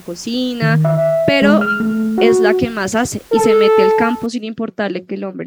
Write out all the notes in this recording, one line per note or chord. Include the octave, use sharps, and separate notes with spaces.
D#3
E5
G#3
F6
A3
F#4
A4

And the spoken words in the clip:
cocina, pero es la que más hace y se mete al campo sin importarle que el hombre